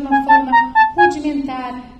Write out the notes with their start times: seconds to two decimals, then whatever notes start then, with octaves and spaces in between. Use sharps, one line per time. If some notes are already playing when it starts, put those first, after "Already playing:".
0.11 G#5
0.28 A5
0.52 A#5
0.75 A5
0.98 G#5